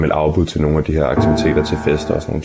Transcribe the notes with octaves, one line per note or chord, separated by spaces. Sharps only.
D#2 A2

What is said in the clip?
melde afbud til nogle af de her aktiviteter til fester og sådan nogle